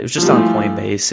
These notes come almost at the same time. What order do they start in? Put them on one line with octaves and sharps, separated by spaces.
F3 G3 A3 E3 F4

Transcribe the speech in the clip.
It was just on Coinbase.